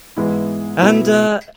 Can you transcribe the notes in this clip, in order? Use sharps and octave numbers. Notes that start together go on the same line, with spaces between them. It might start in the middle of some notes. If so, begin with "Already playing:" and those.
G#2 E3 G#3 B3 E4
B2 B3 E4